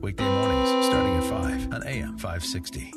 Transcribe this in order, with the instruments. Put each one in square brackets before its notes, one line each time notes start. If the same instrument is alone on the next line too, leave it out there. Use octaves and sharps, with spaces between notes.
[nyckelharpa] C4 B4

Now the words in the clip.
Weekday mornings starting at 5 on AM 560.